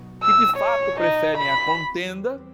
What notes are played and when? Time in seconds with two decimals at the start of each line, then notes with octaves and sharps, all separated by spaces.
0.23 E6
0.56 C#5
1.00 D#4
1.38 B5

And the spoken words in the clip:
que de fato preferem a contenda,